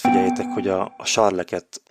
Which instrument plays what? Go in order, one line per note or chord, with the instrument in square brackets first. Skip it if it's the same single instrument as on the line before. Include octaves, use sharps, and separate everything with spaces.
[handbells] B3 G5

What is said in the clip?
figyeljétek, hogy a, a Charleket